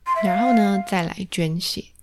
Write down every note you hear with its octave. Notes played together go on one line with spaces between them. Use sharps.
C6
E5
F5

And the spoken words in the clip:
然后呢再来捐血。